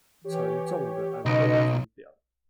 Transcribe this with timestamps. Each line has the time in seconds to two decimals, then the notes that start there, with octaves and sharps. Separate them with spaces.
0.24 E3 G4 C#5
1.26 B1 C#3 D#4 B4 D#5 C#7